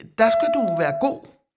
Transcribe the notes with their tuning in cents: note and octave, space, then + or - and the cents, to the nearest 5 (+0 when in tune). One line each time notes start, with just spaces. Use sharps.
E5 +30